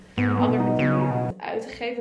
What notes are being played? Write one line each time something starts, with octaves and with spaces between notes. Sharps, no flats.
G#2 B3
B3
B2
D#4
C#3 B3
D#4
B2